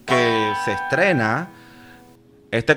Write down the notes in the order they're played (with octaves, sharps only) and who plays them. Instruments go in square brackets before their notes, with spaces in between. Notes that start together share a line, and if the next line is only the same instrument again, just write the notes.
[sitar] B3 [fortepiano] E5 F#5 C#6 [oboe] G5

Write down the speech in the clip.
que se estrena, este